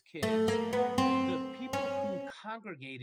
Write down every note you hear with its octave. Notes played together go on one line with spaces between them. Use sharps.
A3
A#3
B3
C4
C#4